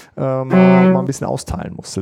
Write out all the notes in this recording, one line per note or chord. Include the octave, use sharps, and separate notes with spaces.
F#3